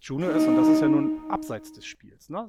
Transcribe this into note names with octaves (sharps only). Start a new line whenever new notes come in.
D#4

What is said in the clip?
Junior ist, und das ist ja nun abseits des Spiels, ne?